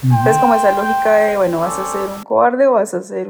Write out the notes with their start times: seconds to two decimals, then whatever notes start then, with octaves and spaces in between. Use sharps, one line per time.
0.12 G5 C6
1.60 C4 C#4 A4 D5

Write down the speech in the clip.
Es como esa lógica de, bueno, vas a ser un cobarde o vas a ser